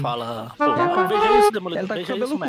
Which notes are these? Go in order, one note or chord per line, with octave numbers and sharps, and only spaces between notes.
D4
F4
F#4
G#4
A4
G#4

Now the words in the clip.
fala, pô, É a Karen. veja isso, Demolidor, Ela tá com cabelo isso, Matt.